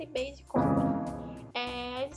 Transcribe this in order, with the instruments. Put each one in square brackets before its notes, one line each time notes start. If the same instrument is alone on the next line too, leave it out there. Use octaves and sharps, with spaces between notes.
[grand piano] G1 F2 C#3 E3 G#3